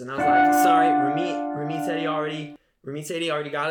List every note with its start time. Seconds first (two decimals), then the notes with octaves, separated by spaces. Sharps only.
0.18 D4 F4 F#5